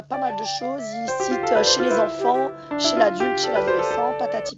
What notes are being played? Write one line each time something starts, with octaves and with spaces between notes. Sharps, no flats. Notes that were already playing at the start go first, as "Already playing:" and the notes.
D5 G5
A5
G5
F5
E5
F5
C5 G5
G4
F4 F5
A4
B4 D5
C5
F4
E4 B4
G4
G4
D4
E4
F4
G4
A4 D5
B4
C5
A4
A4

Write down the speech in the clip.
pas mal de choses. Il cite euh, chez les enfants, chez l'adulte, chez l'adolescent, patati